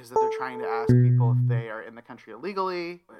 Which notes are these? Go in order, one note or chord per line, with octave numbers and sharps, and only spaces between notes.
A4
B2